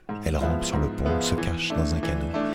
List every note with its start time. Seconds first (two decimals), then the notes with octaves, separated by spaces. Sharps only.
0.09 G#2
0.41 F3 G#3 B3 E4
0.73 G#2
1.05 F3 G#3 B3 E4
1.38 E3
1.70 A3 D4
2.03 E3
2.34 A3 D4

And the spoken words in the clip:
Elle rampe sur le pont, se cache dans un canot,